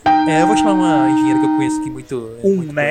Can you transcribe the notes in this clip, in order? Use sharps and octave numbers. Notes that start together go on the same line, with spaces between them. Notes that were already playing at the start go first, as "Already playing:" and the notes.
D#4 G5